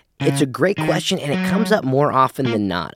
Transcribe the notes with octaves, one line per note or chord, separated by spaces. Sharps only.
C#3
D#3
F#3
A#3